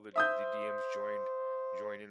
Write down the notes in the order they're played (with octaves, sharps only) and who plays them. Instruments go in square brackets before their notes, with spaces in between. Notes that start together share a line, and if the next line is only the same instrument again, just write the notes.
[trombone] C5 [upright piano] E5 D#6 G6